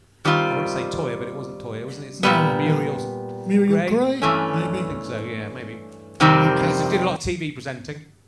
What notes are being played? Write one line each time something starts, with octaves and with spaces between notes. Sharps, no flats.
D#3 G3 C4 F4
A#2 G3 B3
G2 E3 A3 C#4
F2 C3 D#3 G3 C4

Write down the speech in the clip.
I want to say Toyah, but it wasn't Toyah, wasn't it? It's No, no. Muriel. Muriel Gray? maybe. I think so. Yeah, maybe. Okay. He did a lot of TV presenting.